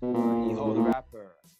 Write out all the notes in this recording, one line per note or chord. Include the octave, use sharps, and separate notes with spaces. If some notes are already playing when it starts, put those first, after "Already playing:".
B2
A#2
A2
A2
A#2